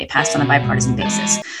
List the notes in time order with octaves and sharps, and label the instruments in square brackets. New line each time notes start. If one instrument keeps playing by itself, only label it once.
[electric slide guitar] A#4 E5
B2
[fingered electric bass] D2 A2 G#3
[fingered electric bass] E3 G3 G#3 [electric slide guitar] D#5 A5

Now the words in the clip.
It passed on a bipartisan basis.